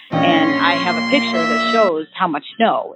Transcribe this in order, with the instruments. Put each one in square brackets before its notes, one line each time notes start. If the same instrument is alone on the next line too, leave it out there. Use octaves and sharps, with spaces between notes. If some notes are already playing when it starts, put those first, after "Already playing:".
[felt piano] A#1 G5 [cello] C#4 [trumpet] D#5
[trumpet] C6
[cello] A#3
[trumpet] E5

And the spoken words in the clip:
And I have a picture that shows how much snow.